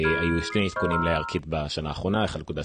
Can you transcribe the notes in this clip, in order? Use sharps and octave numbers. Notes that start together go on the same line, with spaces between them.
E4 G#4 B5 F6 G#6 D7
D#6 C7
C5 D#5 B5 C#6 F6 G6
A#5 C6 E6 F6